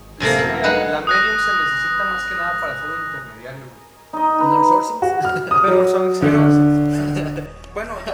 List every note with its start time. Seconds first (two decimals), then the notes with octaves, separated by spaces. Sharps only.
0.20 F#2 C3 A3 A#3
0.39 A#3
0.63 G#3 D#4 B4 F#5
1.07 D#6 F#6 A#6
4.13 D#4 D#5
4.39 B4 A#5
5.02 F#4
5.25 F6
5.51 D#6
5.68 F#3
6.22 D3